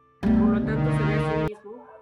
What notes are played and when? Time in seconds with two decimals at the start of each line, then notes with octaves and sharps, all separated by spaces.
0.23 B1 B2 G3 A3
0.63 D2 D#3